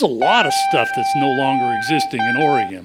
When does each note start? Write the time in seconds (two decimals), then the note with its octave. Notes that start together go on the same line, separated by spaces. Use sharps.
0.22 F#5
0.50 G5
2.19 G5
2.41 G5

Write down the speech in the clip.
a lot of stuff that's no longer existing in Oregon.